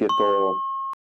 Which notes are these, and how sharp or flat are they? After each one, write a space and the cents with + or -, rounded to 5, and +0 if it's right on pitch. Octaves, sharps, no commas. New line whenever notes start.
C#6 -45